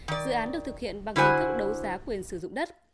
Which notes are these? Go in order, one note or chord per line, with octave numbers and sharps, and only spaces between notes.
D#3 D5
D3 E4 F#4 C5 G#5